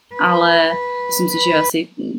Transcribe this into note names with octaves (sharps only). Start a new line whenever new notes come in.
B4
B4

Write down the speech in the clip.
ale myslím si, že asi